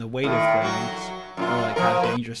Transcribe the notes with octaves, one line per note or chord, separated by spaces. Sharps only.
A2 D#3
F#3 F#4
F#2 A#2 F4
F3 A#4
B4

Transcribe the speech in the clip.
the weight of things or like how dangerous